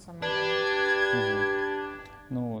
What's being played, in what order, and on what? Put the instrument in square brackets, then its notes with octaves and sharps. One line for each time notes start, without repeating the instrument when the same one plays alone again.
[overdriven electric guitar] D4 [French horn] G4 [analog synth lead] B4 [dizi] G#6